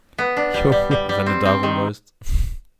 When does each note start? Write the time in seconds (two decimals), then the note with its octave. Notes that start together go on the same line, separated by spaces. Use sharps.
0.18 B3
0.37 D4
0.54 G3
0.72 G3
0.91 G3
1.09 G3
1.26 C4
1.45 C4
1.63 D#3